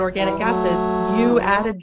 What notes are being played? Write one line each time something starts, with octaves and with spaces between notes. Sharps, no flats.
E3 G3
G3
F#3 A3
E3
F#3
G3
A3